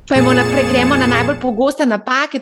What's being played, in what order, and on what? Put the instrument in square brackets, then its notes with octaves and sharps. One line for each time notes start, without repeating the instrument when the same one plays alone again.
[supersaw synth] F2 A#2 G#4 A6 C#7 E7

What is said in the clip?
Pojmo naprej, gremo na najbolj pogoste napake.